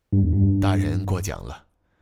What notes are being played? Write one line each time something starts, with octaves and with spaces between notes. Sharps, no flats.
G2
E2
G2